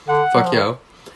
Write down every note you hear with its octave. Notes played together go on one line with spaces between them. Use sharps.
D3 F#5
F#3
F3
D#3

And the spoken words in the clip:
Fuck jou.